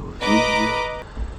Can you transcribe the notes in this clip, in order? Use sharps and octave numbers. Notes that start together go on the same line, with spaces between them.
B4 D#5 A#5 D6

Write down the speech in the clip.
vídeo.